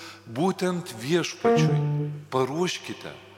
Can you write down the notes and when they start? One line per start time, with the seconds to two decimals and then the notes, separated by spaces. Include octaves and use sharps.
1.45 A#3
1.56 D#3
1.68 D3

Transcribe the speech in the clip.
būtent viešpačiui, paruoškite